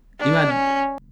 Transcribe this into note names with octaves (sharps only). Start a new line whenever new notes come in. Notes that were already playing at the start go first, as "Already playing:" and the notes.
D4
C#4